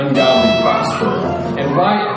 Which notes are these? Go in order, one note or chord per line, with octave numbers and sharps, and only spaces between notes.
F#3 E5
F2
A#3
D3
F#3
F2
A#3
D3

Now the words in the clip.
ungodly prosper? And why